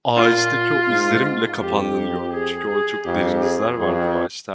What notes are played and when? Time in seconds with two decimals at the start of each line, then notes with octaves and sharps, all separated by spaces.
0.15 A#2 F4
0.89 G#2
1.61 F2 G4
2.34 G#4
2.70 G#4
3.06 F2 G4
3.43 G#4
3.79 F2 G#4